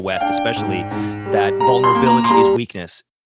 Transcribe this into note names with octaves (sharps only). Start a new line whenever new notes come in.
F5
D4 G5
G#2
G#2
G3
G3 A#5
C6
A#3
A#5
C6
G3 A#5